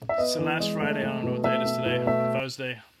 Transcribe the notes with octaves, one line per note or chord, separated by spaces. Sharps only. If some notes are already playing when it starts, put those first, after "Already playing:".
E5
B3 D#5
E3
G#3
A3
A3
B2
A3 E5
A3
B2
A3 E5